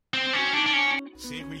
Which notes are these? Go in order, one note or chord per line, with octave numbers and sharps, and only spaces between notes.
C4
C#4
D4
D4
C#4